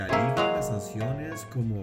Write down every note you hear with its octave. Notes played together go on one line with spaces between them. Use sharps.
C3 A#3 E4 G#4 C#5
F#3 G#3 F5
A2
C#5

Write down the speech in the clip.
alivien las sanciones como